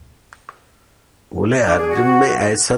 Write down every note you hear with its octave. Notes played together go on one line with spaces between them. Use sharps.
D4
G#4
F#4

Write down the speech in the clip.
बोले, अर्जुन में ऐसा